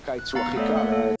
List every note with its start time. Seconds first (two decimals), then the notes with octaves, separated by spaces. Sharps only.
0.19 F#6
0.35 B3 F5 F#5 A#5 A6 C#7
0.56 A3 A4 C#5 D5 E5
0.76 A#3 E5 F#5
0.92 A4